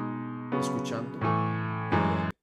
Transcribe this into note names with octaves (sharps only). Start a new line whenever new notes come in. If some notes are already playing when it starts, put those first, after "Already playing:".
Already playing: B2 G#3 D#4
C#3 F#3 B3
A2 E3 A3
F#2 E3 G#3